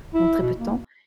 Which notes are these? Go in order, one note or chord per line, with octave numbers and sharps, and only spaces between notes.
E4
B2
A#3